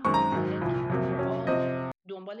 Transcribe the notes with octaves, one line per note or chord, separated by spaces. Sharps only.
F#2 D#3 G#3 C4 C#6
A#5
G#2 D#3 F#3
C2 A#2 F3
F2 C3 F#3 A#3
C3 F#3 C#4
C3 F3 C4 D#5